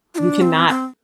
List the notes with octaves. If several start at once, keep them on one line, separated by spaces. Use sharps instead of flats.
F4
D4
C4
C4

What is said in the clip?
you cannot